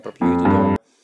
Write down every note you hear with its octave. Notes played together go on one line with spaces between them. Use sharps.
F2
G2